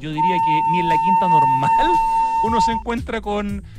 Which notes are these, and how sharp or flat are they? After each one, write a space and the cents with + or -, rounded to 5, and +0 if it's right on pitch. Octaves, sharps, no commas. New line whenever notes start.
A5 +45